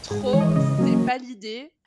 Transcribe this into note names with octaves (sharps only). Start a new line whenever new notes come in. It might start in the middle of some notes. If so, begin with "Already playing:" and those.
G#2 G#4
E3 G#3 C#5
D#5
C#3 D#5
F#3 A#3 C#4